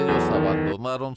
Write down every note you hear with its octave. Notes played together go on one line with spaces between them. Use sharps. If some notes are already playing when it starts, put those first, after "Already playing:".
Already playing: F#3 A4
E2
D#3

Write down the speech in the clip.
ellos abandonaron